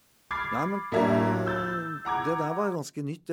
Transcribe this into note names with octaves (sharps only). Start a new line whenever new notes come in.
B5 D6 F6 G#6 A6 C7
A1 A#3 D4 E5 A#5 G#6
E6 G6 A6
F#5 A#5 D6 G#6